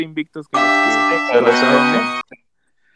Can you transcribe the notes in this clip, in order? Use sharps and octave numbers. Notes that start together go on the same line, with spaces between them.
D4 G4 E5 F5 D6
B2 D#5 G5 A#5 B5 C#6